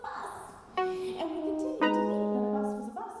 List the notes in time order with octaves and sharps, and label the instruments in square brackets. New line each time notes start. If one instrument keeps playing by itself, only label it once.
[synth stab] F#4
[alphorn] D#4
[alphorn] G#3 [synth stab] D#4 B4 A#5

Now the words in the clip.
bus. And we continued to think that a bus was a bus